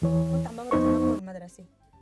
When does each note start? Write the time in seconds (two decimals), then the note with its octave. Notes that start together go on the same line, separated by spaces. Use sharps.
0.02 E2 E3 C#5
0.71 F2 B3 D#4 C5 C#6